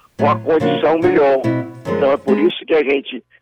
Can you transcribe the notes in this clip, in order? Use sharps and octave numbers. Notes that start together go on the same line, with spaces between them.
A2 F#3 B3
C#3 F3 A#3 D4 F#4
D3 F#3 B3 D4 F#4
B2 G3 C4 E4
F#2 D3 F3 G#3
G#3 B3 D#4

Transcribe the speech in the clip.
uma condição melhor. Então é por isso que a gente